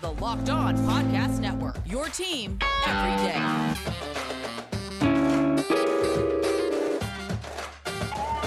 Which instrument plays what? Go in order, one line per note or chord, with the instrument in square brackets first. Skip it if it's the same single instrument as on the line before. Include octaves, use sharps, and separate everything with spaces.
[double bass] A1 C4
[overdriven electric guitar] C#5
G2
D#2
[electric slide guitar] D3 C#4 E4
E4 G4 G#4 A#4 B4 C#5